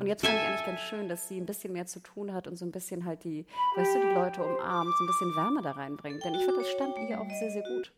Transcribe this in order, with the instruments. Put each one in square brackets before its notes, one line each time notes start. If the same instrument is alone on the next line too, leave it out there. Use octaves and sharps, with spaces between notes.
[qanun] A4 E5 G#5
[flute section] B5
G4
C5
D6
[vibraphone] A4
G5
F#4
D6
C#5
G5
A3
G3
D#5
D#5
F#4